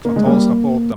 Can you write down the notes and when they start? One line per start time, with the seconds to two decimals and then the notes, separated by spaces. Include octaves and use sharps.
0.05 A#3
0.16 G#3
0.26 G3 A#3